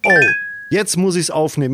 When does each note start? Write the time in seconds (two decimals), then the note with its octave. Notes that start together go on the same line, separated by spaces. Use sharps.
0.04 D7
0.10 A6
0.16 G6
0.22 D#7
0.28 G#6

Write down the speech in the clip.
Oh, jetzt muss ich es aufnehmen.